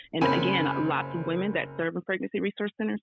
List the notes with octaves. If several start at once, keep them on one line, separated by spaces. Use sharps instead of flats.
F#1 A#3 C4 C#4 G#5 B5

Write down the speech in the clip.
And again, lots of women that serve in pregnancy resource centers,